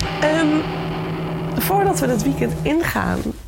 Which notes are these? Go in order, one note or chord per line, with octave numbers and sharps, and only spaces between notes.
D#3 E3 D4 F#4 G4